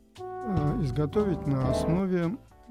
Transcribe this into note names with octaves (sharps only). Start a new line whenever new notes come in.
F#4
F#2 C#3
A1 D2 G3
D#1 D#2 D#3 E3 G#3 A3 C4 D4